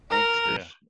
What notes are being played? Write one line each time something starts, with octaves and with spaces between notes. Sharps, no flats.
A#4